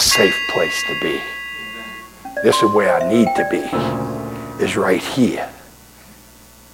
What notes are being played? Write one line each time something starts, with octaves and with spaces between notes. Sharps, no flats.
C#6 G#6 B6 C7 D#7 F7
C#4
D5
C6
C5
E5
E6
G5
D5
D2 A#2 C#3 A3 C5 E6